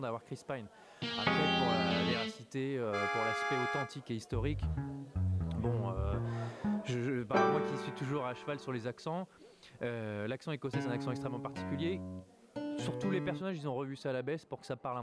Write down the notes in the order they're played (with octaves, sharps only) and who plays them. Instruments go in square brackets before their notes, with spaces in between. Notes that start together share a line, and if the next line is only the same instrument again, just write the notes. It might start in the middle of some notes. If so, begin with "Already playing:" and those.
[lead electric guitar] A#3
[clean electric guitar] F2 G#3 C#4 [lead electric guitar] G4
[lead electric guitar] A3
[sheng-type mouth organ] G#4 F5 G#5 D6 F#6
[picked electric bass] G1
D#2
C#3
F#2
E2
A#2
D1
A#2
G#3
[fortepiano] A2 G3 F#4 A4 G5 D6
[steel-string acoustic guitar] C#3
F#2
D4
B2
D3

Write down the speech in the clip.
d'avoir Chris Pine. Après, pour la véracité, euh, pour l'aspect authentique et historique, bon, euh, je- bah, moi qui suis toujours à cheval sur les accents, euh, l'accent écossais c'est un accent extrêmement particulier. Surtout les personnages, ils ont revu ça à la baisse pour que ça parle à